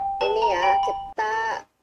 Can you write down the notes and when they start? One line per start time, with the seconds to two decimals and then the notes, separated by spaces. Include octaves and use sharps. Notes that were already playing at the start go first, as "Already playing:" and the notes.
Already playing: G5
0.21 B4 A5
0.42 A#5
0.63 G5 B5
0.83 B5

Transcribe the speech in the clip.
ini ya, kita